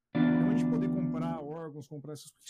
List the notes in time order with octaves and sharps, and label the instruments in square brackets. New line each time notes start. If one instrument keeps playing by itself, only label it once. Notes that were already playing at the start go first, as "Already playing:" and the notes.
[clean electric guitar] D2 E3 B3 D4 F4 D5